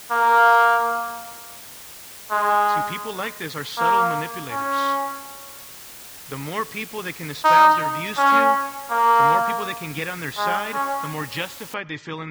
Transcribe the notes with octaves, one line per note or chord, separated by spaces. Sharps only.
A#3
G#3
A#3
C#4
D#4
C#4
A#3
G#3
C#4